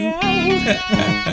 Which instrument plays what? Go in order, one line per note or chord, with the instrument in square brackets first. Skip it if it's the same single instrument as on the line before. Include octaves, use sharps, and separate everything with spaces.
[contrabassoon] D1 [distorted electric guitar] F4
[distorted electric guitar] F#4
[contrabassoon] G#2